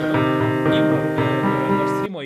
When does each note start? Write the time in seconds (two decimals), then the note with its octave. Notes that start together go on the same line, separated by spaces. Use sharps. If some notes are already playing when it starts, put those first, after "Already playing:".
Already playing: D#3
0.14 C3
0.41 C3
0.66 D#3
0.92 D#3
1.18 C3
1.43 G3
1.69 G3